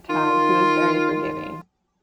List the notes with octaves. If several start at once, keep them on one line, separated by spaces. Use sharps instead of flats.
D#3 F4